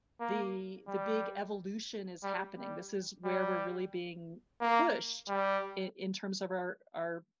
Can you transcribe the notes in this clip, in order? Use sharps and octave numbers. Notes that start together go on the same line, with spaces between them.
A#3
G3
G3
G3
G3
A#3
G3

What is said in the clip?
the the big evolution is happening this is where we're really being pushed in, in terms of our our